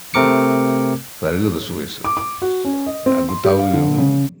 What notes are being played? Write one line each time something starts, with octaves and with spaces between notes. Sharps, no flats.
C3 A3 C4 A#4 D6 C#7
D6
D6
F#4
C#4
D#5
C4
C6
G4
F5
D3
C#3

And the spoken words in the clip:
Hmm. Itu suwe. Ya, aku tahu yang